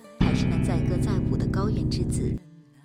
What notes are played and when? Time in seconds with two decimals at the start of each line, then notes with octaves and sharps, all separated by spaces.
0.20 D1 B1 F2 C3